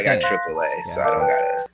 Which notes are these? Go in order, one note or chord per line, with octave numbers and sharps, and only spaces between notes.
C5
F5 C6 F#6 A#6 B6
A5 A#5
A#4 D5 F5 A5 D6 E6
B4 G5 A5 F#6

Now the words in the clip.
I got AAA, yeah, so I don't gotta.